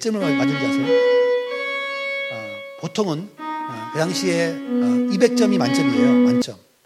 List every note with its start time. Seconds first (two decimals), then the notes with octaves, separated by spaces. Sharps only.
0.20 C#4
0.53 C#4
0.84 B4
1.48 C#5
3.39 D#4
3.71 D#4
4.03 C#4
4.66 B3
5.30 B3
5.62 C#4
5.93 B3